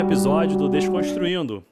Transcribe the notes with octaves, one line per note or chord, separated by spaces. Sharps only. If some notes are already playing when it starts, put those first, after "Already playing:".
Already playing: G3 F#4
G3
F#4
F#4
F#4
D4